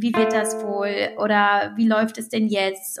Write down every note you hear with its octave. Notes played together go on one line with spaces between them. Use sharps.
A3 F4